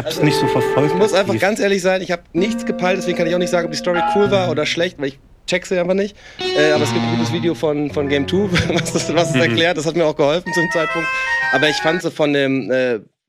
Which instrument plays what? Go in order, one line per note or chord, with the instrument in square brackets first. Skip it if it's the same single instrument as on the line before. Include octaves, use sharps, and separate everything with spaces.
[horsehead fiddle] G4 A4
[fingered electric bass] A#3 [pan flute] C5
[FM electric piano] E5 G#5 F6
[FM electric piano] B2 [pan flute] C#5
[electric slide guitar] F#4
A#2
[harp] F#2
A6
E1
E3
E3
A#5
E5
D3
[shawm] A#5
E5
C5
A#5
G5
G#5
F#4